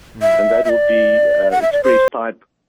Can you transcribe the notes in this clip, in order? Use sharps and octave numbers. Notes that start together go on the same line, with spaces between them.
E5
E5
D5
F#5
E5
D5
C5